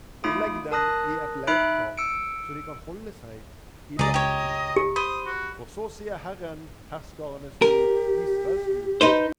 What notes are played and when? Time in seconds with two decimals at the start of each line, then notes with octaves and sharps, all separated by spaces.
0.24 A3 D#4 F4 B5 D#6 D7
0.71 A#4 A5 D#6 F#6 A#6
1.47 D#4 E5 B5 F#6 D7
1.97 E6 C#7 D7
3.99 C#2 G#4 D5 D#5 A#5
4.14 G4 C#5
4.76 G4
4.96 C5 B5 D#6
5.27 F#4
7.62 G4 A#4
9.01 D#4 B4 C5